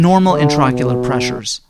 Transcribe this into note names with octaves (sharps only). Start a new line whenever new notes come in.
D3
B2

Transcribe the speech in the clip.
normal intraocular pressures.